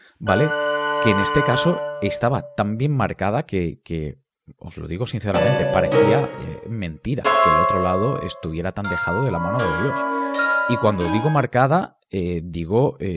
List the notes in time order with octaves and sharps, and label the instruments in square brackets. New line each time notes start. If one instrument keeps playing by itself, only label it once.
[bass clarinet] D3 [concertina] D4 [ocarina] D5 [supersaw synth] F#6
[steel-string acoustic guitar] A2 D5 A5 [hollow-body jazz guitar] C#3 G3 [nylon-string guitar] F#4 B4 C#5
[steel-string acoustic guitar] C3 C#4 [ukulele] D#4 E4 A#4
[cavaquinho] C5 C#5 E5 C6
[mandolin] F5 [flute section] A#5
[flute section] C#4 D5 B5
[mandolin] A#3 E4
D#5 F6
D#4 G#5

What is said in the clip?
¿vale? Que en este caso estaba tan bien marcada que, os lo digo sinceramente, parecía eh, mentira que el otro lado estuviera tan dejado de la mano de Dios. Y cuando digo marcada, digo